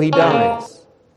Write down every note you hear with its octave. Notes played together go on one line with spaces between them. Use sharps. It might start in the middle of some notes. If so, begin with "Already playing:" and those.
C#4
C#3
A#3